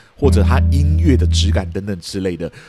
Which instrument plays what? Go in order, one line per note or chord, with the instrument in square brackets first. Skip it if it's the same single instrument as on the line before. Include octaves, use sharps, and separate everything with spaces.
[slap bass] E2 G3